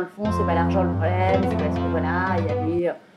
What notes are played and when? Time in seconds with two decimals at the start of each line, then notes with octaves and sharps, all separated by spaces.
0.25 F2 C4
0.93 G2
1.25 F2 B3
1.34 C4
1.43 B3
1.51 A3
1.59 G3
1.76 F3
2.26 G2 G3
2.38 G3
2.49 B3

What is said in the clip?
le fond, c'est pas l'argent le problème, c'est parce que voilà, il y a des